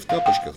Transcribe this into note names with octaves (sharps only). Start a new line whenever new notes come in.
F5
G5